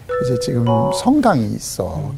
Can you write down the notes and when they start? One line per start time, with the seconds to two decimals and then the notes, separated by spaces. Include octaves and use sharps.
0.09 B4 E6 A6
0.67 F#3 G#5 B5